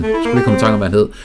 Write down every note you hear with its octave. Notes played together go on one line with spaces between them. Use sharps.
A3
E4
A#3
G4
C4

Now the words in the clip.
Jeg skulle lige komme i tanke om, hvad han hed.